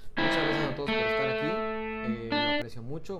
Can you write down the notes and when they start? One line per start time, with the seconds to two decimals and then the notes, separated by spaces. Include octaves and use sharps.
0.18 C#3 E4
0.88 A3
2.32 D4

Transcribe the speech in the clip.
Muchas gracias a todos por estar aquí. Eh, lo aprecio mucho.